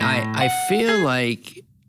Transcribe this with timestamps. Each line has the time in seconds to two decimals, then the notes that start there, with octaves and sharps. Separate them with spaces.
0.01 A2
0.41 F#5
0.89 G#4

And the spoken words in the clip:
I, I feel like